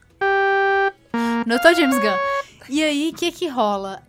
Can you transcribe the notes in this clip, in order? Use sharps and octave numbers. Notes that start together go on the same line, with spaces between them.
G4
A#3
F5
C#5